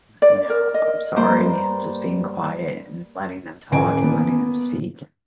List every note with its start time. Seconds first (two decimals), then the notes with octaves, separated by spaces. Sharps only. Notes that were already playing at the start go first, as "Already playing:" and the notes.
0.22 D5
0.50 A#4
0.74 D#5
1.16 G2 A#3 C5
3.72 D#1 A1 G#5 D7
4.03 A#3 B3